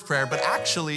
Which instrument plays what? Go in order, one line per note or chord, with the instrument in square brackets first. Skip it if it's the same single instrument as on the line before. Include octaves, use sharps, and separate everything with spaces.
[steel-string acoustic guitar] D#5 G#5
[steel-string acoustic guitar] B4 E5 F#5 [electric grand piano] C#5 D#5
[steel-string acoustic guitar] A2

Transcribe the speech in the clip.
Prayer, but actually,